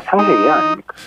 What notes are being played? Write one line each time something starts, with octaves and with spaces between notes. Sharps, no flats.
D#4